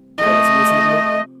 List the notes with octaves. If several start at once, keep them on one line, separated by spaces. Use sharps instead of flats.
A3 D#5